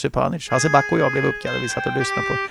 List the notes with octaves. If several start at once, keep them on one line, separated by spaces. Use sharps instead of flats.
G#4
G#4
C5
G5
G4